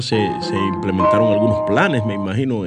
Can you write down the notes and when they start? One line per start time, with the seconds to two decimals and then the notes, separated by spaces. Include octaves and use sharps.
0.12 F3 G#5
0.42 F3
0.56 C6
0.71 F3
1.00 D#4 C6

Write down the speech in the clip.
se, implementaron algunos planes, me imagino,